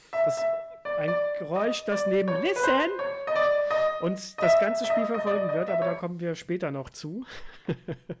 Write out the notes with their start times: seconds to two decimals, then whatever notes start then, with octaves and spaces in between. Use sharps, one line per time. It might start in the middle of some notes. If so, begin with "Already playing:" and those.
0.13 E5
0.37 E5
0.85 D5
1.08 D5
1.56 D#5
1.91 D5
2.28 C#5
2.56 B4
2.64 C5
2.99 C#5
3.27 D#5
3.36 D5
3.71 D#5
4.38 D#5
4.42 E5
4.66 E5
4.84 E5
4.90 D#5
5.14 D#5
5.27 D5
5.31 D#5
5.49 D#5
5.68 E5
5.82 C#5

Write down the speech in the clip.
Das ein Geräusch, das neben Listen und das ganze Spiel verfolgen wird, aber da kommen wir später noch zu.